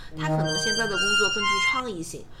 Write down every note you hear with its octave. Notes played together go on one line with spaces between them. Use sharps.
D#3
G6
F6
C6